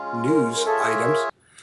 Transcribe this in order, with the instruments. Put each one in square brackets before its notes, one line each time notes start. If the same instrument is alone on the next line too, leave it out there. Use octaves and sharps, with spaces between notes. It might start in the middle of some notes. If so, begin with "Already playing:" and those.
Already playing: [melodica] G#3 C#4 F4
[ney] A#4
A#4
[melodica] F4 G#4 C#5 E5 [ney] A4
[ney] A#4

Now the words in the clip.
news items,